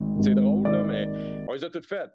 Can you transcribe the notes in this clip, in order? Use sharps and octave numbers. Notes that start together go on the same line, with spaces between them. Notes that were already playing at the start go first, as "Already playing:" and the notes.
Already playing: G#1 G#2 D#3
G#1 G#2 D#3
D#3 D5